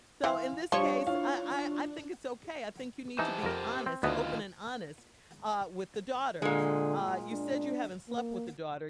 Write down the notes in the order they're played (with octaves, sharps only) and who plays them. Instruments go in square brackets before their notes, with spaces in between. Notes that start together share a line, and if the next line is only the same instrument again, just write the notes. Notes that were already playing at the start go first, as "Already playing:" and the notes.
[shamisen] E3 [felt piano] F5 C6
[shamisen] F3 [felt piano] G3 [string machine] D4 [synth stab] C#5 C#6
[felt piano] E4 F4 F5
[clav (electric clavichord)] E3 D#4 [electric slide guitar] G4 C5 A5
[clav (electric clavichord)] F2 A#4
C4
[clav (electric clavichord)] D2 B3 D#5 [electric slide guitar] D#3 F4
[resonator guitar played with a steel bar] A#2 G#3 [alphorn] D3
[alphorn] D4
A#3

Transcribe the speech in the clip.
So in this case, I, I, I, think it's okay. I think you need to be honest, open and honest uh, with the daughter. Uh, you said you haven't slept with the daughter.